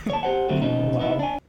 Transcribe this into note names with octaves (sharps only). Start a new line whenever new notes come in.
C#5 A5
G4 C5 F#5
D3 F#3 A3 C4
B2 F3 C#4 D#4
B3 D#4 E4
D4 G#5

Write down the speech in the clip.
Wow.